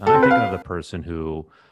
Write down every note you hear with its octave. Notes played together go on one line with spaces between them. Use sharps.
A4
C4
B4
F5